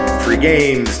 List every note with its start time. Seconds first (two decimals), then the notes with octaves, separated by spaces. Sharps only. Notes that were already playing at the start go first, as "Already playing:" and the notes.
Already playing: G#2 G3 C4 G4 C#5
0.25 E2 C3 F3 C#4